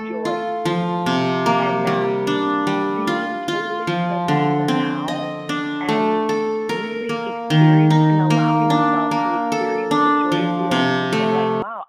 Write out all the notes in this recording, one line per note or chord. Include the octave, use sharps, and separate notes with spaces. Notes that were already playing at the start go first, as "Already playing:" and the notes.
Already playing: A3 A4
F4
F3
C3
A#3
G3
D4
G3
F4
F4
F3
D3
C4
D#5
D4
A3
A4
A#4
A#3
D#3
D#4
A#3
D4
A#3
A4
D4
F3
C3
A3